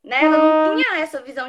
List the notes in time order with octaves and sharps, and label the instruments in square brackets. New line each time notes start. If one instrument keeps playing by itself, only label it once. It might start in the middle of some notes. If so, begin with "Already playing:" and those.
[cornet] D#4